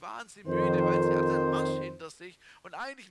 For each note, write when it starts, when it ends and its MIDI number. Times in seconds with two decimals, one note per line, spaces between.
0.47 1.98 41
0.47 1.98 51
0.47 1.98 72